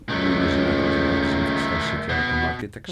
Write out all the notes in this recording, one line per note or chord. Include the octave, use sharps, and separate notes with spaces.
C#2 D#3 A3
B2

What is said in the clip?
não imagina a quantidade de gente que está chateada com a marca e até que